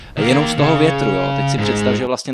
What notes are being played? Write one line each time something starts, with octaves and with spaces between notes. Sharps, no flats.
D#3 A#3
C#3
G#2 G#4